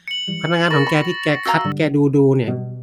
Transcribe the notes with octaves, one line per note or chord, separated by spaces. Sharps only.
C#7 F#7
A#4 B5 C#6 A6 A#6
B5
F#4 F5 A#5 E6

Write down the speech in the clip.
พนักงานของแกที่แกคัด แกดูดูเนี่ย